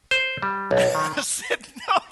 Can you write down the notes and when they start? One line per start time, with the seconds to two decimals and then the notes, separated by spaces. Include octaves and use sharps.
0.11 C5
0.42 G3
0.71 B1
0.95 D#3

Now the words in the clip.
I said, No,